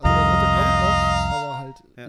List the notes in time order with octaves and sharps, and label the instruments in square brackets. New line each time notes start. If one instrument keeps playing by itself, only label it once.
[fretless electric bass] C2 F2 [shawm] D#5 [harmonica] F5 A#5